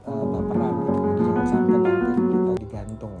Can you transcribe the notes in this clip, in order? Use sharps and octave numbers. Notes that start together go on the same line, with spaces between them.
C#3
F#2
G#3
F3
C#3
F#2
G#3
F3
B3
F#3
F#3
F4
B3
F#3
F#3